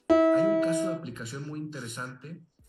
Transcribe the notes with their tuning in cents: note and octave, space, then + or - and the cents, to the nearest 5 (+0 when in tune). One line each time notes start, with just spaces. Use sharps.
E4 -30